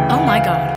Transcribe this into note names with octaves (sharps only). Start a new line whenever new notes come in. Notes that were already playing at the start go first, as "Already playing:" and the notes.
Already playing: D2 C#3 E3 G5
F#5
F5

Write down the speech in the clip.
Oh my god.